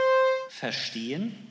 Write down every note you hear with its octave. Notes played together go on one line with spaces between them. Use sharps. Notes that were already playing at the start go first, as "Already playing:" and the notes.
Already playing: C5